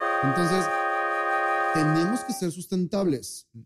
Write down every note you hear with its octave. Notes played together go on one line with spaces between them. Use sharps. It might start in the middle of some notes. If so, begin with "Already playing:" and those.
F4 G#4 C5 C#5 D#5 G5